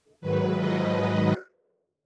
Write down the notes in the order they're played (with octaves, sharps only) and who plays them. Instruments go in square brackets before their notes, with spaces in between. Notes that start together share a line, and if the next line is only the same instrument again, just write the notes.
[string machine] G#2 D#3 F#3 B4
D#5